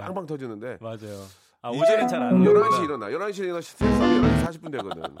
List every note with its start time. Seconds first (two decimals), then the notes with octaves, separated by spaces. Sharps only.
1.81 E5
2.02 B3
2.19 B3
2.31 F#3
2.45 G#4
2.62 C#6
3.81 C2 G#2 G#3 B3
4.01 D4 F4 D5
4.22 D2 A2 D#3